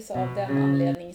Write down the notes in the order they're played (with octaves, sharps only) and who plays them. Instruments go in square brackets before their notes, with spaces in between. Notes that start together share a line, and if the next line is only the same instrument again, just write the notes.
[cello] B2
C#3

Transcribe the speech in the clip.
så av den anledningen